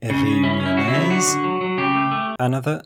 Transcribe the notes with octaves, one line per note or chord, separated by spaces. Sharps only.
C#3
C#3
C#4 E4
C#4
E4
C#3 F#4
E4
F#3
E4
D3 F#4
D3
F#3
F#3
C#3 G4
A3
A3